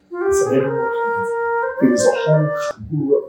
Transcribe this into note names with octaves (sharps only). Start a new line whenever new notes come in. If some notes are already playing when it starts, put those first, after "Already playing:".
F4
G4
G#4
C5
A#4
A#4
A#4
C5
C5
D5
C5
A#4
D5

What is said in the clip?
it's a neighborhood, there was a whole chabura